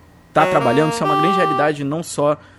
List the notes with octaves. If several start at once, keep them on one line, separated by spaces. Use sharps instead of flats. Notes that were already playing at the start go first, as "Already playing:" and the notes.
F#3
A#3
G4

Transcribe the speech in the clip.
tá trabalhando, isso é uma grande realidade, não só